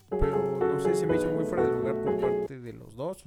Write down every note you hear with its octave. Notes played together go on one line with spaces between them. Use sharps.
F#3 G#4
A4
F#3 G#4
C#3 F#4 A4
F#3 G#4
B1 G#4 B4
A3
B2 F#4 A4
A3
F#3 G#4
G#4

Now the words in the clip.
Pero no sé, se me hizo muy fuera de lugar por parte de los dos.